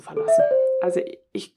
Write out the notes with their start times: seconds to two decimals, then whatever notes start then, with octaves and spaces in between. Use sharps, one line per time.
0.17 A4
0.28 E5
0.39 D5
0.51 C5